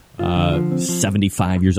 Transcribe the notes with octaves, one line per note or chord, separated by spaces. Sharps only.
F4
D3
F3
C4
F3